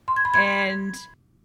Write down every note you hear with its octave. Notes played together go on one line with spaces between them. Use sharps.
C6
G#6
B5
G#6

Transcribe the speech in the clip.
and